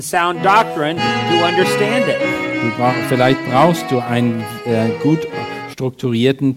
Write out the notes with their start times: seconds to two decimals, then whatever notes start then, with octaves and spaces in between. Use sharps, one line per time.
0.34 E3 B3
0.96 A#2 G#3 B3 G#4
1.27 G#4
1.58 C#3 G#3 B3 B4
1.89 C#5
2.20 B2 F#3 C#4 D#4
2.51 D#4
2.82 C#3 E3 G#3 E4
3.13 E4
3.44 E3 A#3 C#4 E4
3.75 F#4
4.06 E3 G#3 B3
4.37 G#4
4.68 E3 B3 A#4
4.99 A#4
5.30 B2 F#3 C#4 G#4